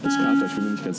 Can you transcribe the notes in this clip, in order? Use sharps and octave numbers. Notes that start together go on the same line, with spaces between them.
C#4